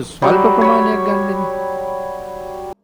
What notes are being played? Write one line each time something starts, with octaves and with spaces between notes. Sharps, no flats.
F#3 G3
C#5 B5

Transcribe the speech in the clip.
ස්වල්ප ප්‍රමාණයක් ගන්නනේ.